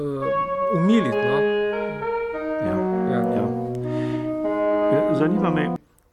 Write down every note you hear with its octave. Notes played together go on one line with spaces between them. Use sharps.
C#5
C#5
G#3
G#4
G#3
A#4
A#4
D#4
F#3
A#3
B2
B2
D#4
D#4
G#3
D#4
F3
B3